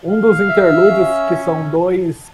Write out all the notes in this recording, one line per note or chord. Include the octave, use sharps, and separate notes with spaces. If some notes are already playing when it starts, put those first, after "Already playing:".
F5
E5
C#4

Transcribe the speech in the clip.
um dos interlúdios, que são dois